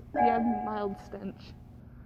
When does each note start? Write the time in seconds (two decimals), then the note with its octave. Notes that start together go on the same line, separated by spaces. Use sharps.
0.14 D#4 D5 F#5 G#5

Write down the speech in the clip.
he had mild stench.